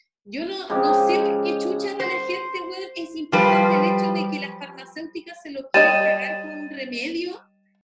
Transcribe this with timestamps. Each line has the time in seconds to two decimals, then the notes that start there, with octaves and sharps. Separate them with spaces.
0.70 C#3 F3 G#3 G4
2.00 C5
3.32 F3 G3 B4 C5
5.74 G3 C#5 D#5 A6 D#7 E7